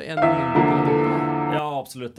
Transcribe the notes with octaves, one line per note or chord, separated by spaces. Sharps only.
F5
E2 E5
D3 F3 A#3
A4